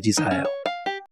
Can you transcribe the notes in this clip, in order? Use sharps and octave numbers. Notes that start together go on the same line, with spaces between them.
D#4
C#4
C#5
F5
G4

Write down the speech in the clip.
de Israel.